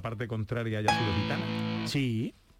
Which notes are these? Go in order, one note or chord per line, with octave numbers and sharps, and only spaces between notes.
A2 E3 G#5